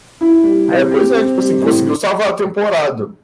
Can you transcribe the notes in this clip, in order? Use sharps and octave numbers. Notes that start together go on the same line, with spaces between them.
E4
G3
C3
G4
C4
G3
A2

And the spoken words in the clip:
É, pois é, tipo assim, conseguiu salvar a temporada.